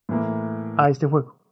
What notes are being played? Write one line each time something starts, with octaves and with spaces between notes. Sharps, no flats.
A2 E3 A#3